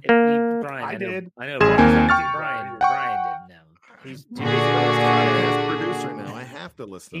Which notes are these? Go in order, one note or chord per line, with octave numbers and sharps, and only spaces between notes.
A#3
A1 G#4 C6 G#6 E7
D#2 A#3 C4 G#5
G5 C#6 F6 A6
F#5 G5 C#6
A#2 D3 D4 F#4 G#4